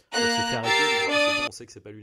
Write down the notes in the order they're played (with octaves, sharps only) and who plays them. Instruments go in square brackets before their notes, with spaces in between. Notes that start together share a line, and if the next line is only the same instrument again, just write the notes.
[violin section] A#3 A#5 F#6
G4 A#4 E6 A6 C7 D7
D4 D5 D#6 A6